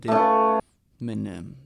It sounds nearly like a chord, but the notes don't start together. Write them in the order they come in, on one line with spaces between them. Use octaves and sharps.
A3 C#4 F4 B4